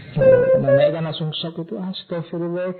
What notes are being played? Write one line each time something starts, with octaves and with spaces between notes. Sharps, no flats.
C5
B4
C5
C#5
D5